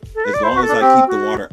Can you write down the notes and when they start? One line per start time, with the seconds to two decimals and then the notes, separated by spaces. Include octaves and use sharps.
0.15 A4
0.25 B4
0.34 D5
0.43 E4 C5
0.55 F#4 B4
0.63 A4
0.69 D4
0.81 C4 G4
1.07 F#4